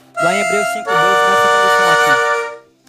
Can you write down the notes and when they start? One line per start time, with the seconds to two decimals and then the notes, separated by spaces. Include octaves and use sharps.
0.17 E5 F5
0.88 A#4 D5 F#5